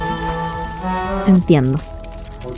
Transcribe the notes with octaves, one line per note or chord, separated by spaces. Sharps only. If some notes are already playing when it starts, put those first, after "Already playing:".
Already playing: E3 A4
F#3 F#4
G3